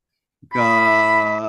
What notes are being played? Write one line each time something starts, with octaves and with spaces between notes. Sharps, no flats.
B5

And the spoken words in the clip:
que